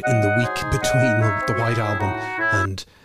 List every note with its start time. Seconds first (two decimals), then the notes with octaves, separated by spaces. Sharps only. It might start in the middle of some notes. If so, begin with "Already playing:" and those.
0.03 F#3 D#5 F#5
0.23 D#4
0.42 F#3 G#4 C5
0.62 D#4
0.81 A2 D#5 F#5
1.01 D#4
1.20 D#4 C#5 E5
1.41 C4
1.53 F#4
1.60 A2 E4 G#4
1.79 A2
1.99 A2 D#4 F#4
2.18 D#4
2.38 A2 E4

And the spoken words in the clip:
in the week between the White Album and